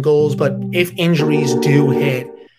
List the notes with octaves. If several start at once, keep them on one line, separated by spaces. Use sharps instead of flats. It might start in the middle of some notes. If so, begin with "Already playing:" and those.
B2 G3
A#3 D4 F#4 G4 A4 A#4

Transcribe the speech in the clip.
goals. But if injuries do hit,